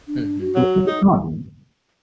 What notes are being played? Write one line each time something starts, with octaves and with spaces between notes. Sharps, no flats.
D4
F#4
F#3
D#4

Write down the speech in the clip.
うんうん風力タービン？